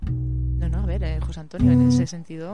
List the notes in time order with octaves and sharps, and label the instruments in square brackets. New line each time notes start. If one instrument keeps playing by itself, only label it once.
[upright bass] B1 E2
[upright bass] F#2 C3 [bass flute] B3